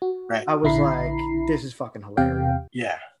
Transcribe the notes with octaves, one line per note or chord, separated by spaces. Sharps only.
F#4
A#1 D3 E4 A#5 B5 C7
E2 C3 G4 F5 G5